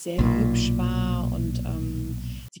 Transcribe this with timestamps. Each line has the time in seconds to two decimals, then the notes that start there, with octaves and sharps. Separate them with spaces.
0.19 B1 A#2